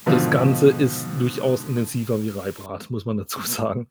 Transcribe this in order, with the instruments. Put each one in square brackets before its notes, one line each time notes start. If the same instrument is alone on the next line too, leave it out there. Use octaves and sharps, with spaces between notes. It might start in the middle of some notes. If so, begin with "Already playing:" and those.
[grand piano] G#2 B2 D3 D#3 F3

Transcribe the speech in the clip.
Das Ganze ist durchaus intensiver wie Reibrad, muss man dazu sagen.